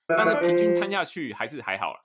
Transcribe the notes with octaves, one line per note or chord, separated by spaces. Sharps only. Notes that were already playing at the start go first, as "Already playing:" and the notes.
E3
F#3
E3
D4
F3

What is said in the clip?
但是平均摊下去还是还好了。